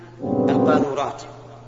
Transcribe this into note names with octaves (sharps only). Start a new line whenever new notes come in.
G2 A#2 C#3 F#3 B3 C4